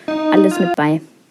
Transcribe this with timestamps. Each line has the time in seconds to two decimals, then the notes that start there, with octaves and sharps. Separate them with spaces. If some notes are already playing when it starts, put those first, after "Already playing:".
0.08 D#4
0.51 F4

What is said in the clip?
alles mit bei.